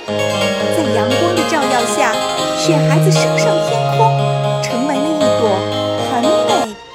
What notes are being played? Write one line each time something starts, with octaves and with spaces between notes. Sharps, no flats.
G#2
C#5
G3 C5
A#4 C#5
G#2
G#2
A#3 A#4 C#5
A#3 G#4 C5
G#3 G#4
G4
F4 G#4
G#3
C4 G#4
G4
F4
C4 D#4 G4
D#3
D#3
D#3 C#4 F4
G#3
C#3
C#3
G#3
G#3
F3
G#3
G#2 D#4
G#2
C4
A#2
G#3 D#4
A#2 C#4 F4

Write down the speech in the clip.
在阳光的照耀下，雪孩子升上天空，成为了一朵很美